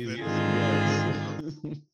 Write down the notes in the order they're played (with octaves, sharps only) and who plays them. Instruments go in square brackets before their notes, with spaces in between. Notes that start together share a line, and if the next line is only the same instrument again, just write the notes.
[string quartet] G#2 D3 D#3 C4 F4 G#4